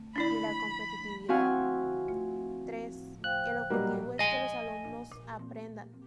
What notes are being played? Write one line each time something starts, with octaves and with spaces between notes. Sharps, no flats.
D4 E4 D5 B5
C4 E4 F#4 F5 F#5 G#5
C5 F5 G5 F#6
F#3 G3 A#3 D#5
D#5 G#5